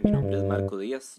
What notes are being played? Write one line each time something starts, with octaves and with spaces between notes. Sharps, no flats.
G#3
C#3
G2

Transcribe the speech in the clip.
Mi nombre es Marco Díaz,